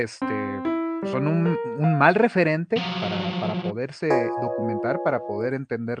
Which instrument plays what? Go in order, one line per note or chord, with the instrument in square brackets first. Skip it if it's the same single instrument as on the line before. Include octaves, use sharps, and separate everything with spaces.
[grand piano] C4
E4
G3
A#4
F5
[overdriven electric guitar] F3 F#3
[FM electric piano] F4 B4 C#5 D#5 G#5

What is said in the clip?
este, son un, mal referente para, para, poderse documentar, para poder entender